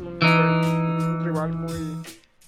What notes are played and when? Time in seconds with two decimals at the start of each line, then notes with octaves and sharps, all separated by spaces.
0.22 E3 D#4